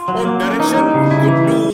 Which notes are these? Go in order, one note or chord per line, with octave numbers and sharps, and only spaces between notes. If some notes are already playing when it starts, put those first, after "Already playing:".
Already playing: F4
F#3
A#3
C#4
E3 D#4
G3
C#3
C#3 E4
E3
G3